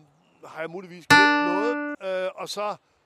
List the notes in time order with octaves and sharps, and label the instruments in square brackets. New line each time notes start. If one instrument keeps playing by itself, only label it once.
[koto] D4